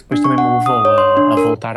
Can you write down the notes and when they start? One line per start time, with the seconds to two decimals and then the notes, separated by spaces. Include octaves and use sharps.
0.12 D4
0.24 C#6
0.38 F#5
0.66 D#6
0.85 C#5
0.98 C6
1.17 D4
1.37 A#4